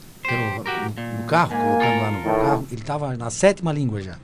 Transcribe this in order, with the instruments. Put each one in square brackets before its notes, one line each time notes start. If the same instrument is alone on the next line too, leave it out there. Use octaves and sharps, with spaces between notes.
[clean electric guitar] G4 C5
F#4 G4 A#4
A#2
[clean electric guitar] G#2 [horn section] A#3 G#5
[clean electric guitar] F4 A4 A#4
[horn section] A2 D#3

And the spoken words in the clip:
pelo, no, no carro, colocando lá no, no carro. Ele estava na sétima língua já.